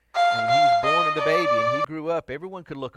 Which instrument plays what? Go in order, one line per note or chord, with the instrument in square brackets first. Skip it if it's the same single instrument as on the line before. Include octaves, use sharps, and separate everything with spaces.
[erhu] F5
F5
D#5
D5